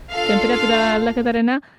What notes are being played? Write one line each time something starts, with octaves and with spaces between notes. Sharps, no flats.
D4 F4 A4 F5
F5